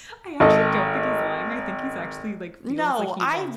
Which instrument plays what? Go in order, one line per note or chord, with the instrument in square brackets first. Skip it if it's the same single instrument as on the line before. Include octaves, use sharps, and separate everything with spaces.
[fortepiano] G#1 A4 D#5